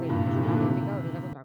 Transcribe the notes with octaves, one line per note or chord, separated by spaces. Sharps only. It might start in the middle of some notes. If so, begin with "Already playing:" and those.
Already playing: A2 C3
G2 A#2
A2 C3
D#3
A#2 D3
D3
C3 D#3